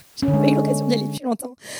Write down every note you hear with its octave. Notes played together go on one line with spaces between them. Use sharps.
C#4
D3
G#3